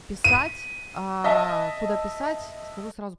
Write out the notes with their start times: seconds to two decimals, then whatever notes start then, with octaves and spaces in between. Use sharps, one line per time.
0.24 D#7
1.24 D#5 E5 A5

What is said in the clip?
писать, а, куда писать, скажу сразу